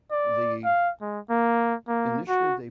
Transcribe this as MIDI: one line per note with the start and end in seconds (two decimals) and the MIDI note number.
0.11 0.55 74
0.64 0.90 77
1.01 1.20 56
1.30 1.74 58
1.88 2.22 58
2.28 2.55 66